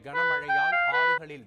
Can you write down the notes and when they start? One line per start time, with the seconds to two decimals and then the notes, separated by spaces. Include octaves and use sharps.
0.14 B4
0.49 G5
0.72 F5
0.93 B4